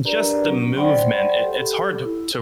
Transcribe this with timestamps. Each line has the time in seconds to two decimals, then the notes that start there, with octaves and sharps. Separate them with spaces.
0.05 D4 G4 A#4 B4 D5 A#5
0.47 F#3 C#4
0.77 C5 D5 F#5 G5 B5 C6
1.42 G4 A4 B5
2.05 E4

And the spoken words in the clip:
just the movement it, it's hard to, to,